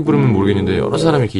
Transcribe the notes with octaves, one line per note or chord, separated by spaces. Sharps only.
B2 G#3 E4
F#4
G#4
A#4
C#5
B4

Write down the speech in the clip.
부르면 모르겠는데 여러 사람이 이렇게